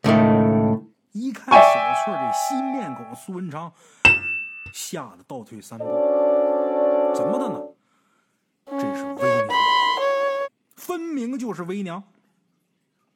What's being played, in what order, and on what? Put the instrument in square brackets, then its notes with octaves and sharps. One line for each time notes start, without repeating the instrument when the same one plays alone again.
[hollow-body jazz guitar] C#2 A2 D#3 A3
[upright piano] D5 E5 G5 G#5 C#6
[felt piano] E7
[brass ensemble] C#4 D4 F#4 A4 C5 D5
[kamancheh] C#4
C#5
B5 C6
C#5